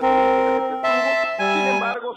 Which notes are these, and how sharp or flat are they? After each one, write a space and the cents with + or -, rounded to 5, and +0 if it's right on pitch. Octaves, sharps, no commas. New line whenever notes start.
C4 +0 A#4 +0
E5 +0 A5 +0 C6 +0
G3 +0 G#5 +0